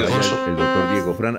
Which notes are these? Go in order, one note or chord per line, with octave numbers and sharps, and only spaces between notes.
C4
C4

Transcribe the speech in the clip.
vaya el, doctor Diego Fran?